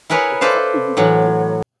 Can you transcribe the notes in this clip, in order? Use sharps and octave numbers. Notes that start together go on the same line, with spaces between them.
E4 G#4 A#4 B4 C#5
A4 B4 C5 D5 F5
A2 E3 F#3